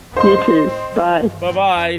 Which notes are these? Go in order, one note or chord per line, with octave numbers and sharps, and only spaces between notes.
C5 D#5 C6